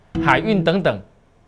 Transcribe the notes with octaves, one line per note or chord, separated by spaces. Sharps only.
E3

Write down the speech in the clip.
海运等等，